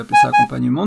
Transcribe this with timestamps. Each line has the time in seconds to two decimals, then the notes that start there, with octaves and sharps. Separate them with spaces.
0.13 G#5
0.33 G#5